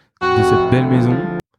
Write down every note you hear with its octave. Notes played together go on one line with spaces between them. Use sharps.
F2 F#4
F1
F1
D3
F3
F3